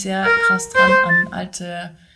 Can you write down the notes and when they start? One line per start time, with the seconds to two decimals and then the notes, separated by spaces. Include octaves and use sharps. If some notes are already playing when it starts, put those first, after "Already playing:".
0.24 A#4 F6
0.42 F6
0.75 C5 G6
0.91 G6
1.09 A6